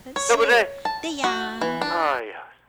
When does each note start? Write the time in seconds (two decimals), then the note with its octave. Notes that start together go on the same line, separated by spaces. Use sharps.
0.16 C#5
0.85 A5
1.24 F#4
1.61 E3
1.81 D4